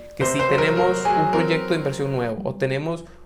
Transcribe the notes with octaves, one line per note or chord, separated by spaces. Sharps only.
C3 C5
C5
F#3
A#4
F#3 A#4
F#3 G#4
C4 A#4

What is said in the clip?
Que si tenemos un proyecto de inversión nuevo o tenemos